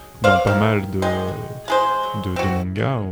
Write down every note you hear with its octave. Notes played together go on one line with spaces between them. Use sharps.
C5 D5 F5
D#3
G#3 D#5 G5
G#3 G#4 C5
C4 F#4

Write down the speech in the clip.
dans pas mal de, de, de mangas.